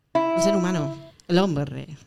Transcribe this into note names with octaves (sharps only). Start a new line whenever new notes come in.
E4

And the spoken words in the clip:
el ser humano, el hombre,